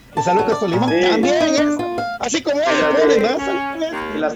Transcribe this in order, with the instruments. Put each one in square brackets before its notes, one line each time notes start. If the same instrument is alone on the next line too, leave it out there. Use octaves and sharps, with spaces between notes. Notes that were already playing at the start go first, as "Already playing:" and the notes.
[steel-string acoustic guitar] A5
F#3
D5
A#2
G#5
F4
D#4
D4
F4
F5
[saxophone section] C3
D3
C4
C#4
D#2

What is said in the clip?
en San Lucas Tolimán. Sí. También es. Así como ellos. Y las